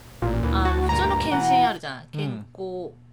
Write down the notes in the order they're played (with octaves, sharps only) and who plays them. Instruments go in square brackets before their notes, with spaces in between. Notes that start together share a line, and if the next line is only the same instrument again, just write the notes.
[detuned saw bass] A1 [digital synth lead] A#2
[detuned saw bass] D2 [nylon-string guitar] E3
[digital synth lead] F#4 [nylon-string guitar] A5
[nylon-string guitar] G2 A#2 G3 [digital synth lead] A#5
[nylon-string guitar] B2 E3 F#5